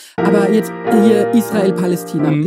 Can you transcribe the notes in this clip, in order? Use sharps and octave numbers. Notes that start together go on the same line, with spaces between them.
F3 A#3 E4 G4 A#4
A#2 G3 A#3 F4 A#4
F3 A#3 D4 G4
C4 E4 G4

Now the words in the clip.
Aber jetzt hier Israel-Palästina mhm.